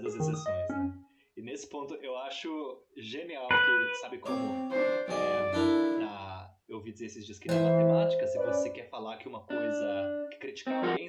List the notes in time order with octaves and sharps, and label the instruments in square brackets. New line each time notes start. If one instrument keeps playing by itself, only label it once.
[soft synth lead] G#4
D#3
D#6
D#5
C#4
[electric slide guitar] B4
[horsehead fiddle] C4 [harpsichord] C#5 D6
[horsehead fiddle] D4 C5
[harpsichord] B1 G#4 [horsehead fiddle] D5
[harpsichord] D4 A4 A#4 [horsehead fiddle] E4
[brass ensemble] E3 [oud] C5 E5
[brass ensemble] C#4 B4 D5
[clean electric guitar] D4
C4
F#2 F3 G3 F4 A#4 F#5